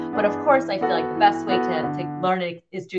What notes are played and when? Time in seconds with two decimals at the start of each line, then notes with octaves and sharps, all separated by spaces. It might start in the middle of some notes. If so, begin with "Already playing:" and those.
Already playing: E3 B3 D4 G#4
0.13 B3 D4 G#4
0.48 E3
0.81 B3 F#4 A4
1.15 E3
1.49 B3 F#4 A4
1.83 D3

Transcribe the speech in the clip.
But of course, I feel like the best way to, to learn it is to